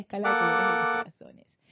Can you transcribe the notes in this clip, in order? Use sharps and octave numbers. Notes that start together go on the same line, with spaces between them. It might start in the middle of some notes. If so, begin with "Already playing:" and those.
A#3 A4 F#5 D6